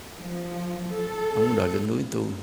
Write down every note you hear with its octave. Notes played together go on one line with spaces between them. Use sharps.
F3
A4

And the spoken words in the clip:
Ông đòi lên núi tu.